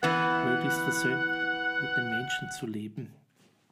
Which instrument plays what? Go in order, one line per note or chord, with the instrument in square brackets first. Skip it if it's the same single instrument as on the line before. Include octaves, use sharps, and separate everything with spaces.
[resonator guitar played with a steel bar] E3 B3 [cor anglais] F#5